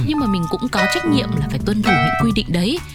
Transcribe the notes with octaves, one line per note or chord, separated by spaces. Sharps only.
A5 D#6
D5 D#5 F#5 B5
A#2 G3 A3
A#3 E5 F#5 G5
D2 C#3 D6